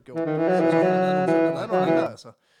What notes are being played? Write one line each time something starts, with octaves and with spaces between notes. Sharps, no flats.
E3
D#3
E3
F#3
E3
E3
F#3
E3
F#3
E3